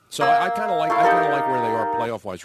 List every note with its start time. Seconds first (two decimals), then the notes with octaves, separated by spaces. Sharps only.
0.21 A#3 E6
0.90 A3 E4 F5
1.03 D#4 G4 A4 A#4